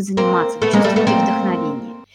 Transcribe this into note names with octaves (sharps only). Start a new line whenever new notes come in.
A#3 C4
A3 B3
G#3 A#3
G3 A3
A3 B3
A#3 C4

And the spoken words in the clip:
заниматься, вы чувствуете вдохновение.